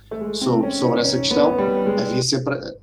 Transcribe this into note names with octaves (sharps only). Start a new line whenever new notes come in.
A3
G#3
C4
C#4
D#4
C#4
B3
G3
G#3